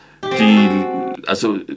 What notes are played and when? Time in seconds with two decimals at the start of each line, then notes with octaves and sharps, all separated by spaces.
0.23 G4
0.31 C4
0.40 G#4
0.48 A4
0.57 F#4